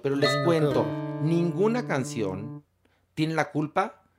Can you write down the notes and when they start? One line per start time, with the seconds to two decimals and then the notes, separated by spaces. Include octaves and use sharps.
0.22 D5 E5 D#6
0.71 D3 D#4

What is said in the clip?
Pero les no, cuento, ninguna canción tiene la culpa